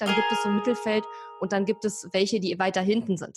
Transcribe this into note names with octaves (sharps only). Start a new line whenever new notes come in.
G#4 A#4 D#5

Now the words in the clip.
Dann gibt es so ein Mittelfeld und dann gibt es welche, die weiter hinten sind.